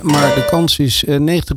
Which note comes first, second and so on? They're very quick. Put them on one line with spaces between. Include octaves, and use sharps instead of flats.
A#5 B4 F5 D5